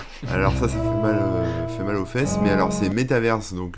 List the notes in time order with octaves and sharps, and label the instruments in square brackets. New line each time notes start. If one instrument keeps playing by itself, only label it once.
[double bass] C2
A#2 E4
F#1 G#3